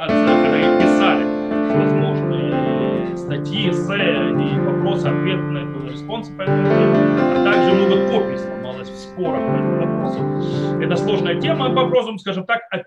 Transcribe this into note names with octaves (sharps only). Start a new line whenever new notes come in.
A3 D4
C4 F4
A3 D4
C4 F4
A3 D4
A3 D4
A3
D3 G3
D3
F3
D4
C4
A3
G3
F3
D3
D3
F3
F3
A3 D4
F3 A3
D3 G3
D3
F3
F3
D3
D3 G3
G3
F3 A3
A3 D4
C4 F4
C4 F4
C4 F4
G3 C4
C4
A3
D3 G3
F3
F3 A3
G3 C4
D3 G3
F3
D3
G3
F3
D3 G3
F3
D3 G3
F3 A3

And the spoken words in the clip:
когда писали всевозможные статьи, эссе и вопросы, ответы на эту респонсы по этому теме, а также много копий сломалось в спорах по этому вопросу. Это сложная тема, попробуем, скажем так,